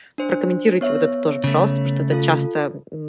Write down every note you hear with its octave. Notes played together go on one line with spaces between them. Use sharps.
D4 C5
B3 C#5 E5
C#3 A3
F4 A4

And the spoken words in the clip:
прокомментируйте вот это тоже, пожалуйста, потому что это часто